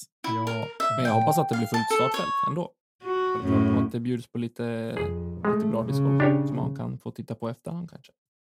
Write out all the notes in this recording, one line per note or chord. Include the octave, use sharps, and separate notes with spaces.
E4
A#4
E5
G5
F5
A5
A4
C#5
F#4
F#2 A2
F2 G#4
G#3 A3
C#3
D4 G4 C#5